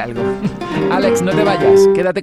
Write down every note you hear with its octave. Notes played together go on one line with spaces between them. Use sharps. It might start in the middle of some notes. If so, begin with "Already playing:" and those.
Already playing: G#3
C3 D#3 G3
C2
F4
C3 D#3 G3 D#4
C#4
C4
G2 A#2 A#3
D#3 G3 D#4
F3 F4
G2 G3 G4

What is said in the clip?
algo. Alex, no te vayas, quédate